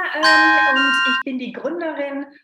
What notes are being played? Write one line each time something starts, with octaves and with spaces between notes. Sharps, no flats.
G#5 C6 G6 A#6
F6